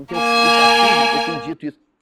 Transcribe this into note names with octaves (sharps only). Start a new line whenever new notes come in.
A#3 G#5